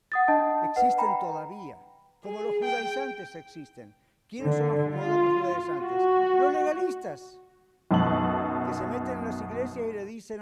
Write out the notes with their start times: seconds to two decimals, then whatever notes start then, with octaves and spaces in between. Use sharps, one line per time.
0.12 F#5 D#6 A6
0.28 D4 D#5 A5
0.76 B4 F#5
0.98 G5 A#5 B5
2.24 G#4
2.64 G5
4.41 D3
4.93 F4
5.80 F#4
7.91 B1 F#2 B2 A5 F#7